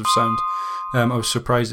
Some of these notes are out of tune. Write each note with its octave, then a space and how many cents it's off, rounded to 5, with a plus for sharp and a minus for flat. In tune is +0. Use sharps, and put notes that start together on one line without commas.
C6 +0 D#6 -15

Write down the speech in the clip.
of sound. Um, I was surprised.